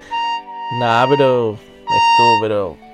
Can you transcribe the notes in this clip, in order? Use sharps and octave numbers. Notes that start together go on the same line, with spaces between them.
A#5
A#5
A#5